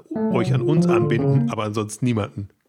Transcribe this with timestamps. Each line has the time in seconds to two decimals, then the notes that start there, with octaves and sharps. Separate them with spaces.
0.16 A3
0.31 F#3
0.47 C3
0.60 F4
0.77 F3
0.89 F4
1.02 D3
1.19 C#3
1.37 A#3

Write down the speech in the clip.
euch an uns anbinden, aber ansonsten niemanden.